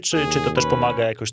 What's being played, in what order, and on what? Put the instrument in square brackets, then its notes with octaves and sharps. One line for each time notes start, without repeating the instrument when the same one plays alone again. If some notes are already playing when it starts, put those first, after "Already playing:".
[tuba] D#2 [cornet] G#4
[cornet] C#4 [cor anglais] B4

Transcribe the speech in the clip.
czy, czy to też pomaga jakoś